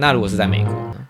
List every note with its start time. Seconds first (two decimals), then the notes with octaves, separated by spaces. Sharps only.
0.05 F#2
0.25 F#2
0.45 G#2
0.65 A#2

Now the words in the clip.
那如果是在美国呢？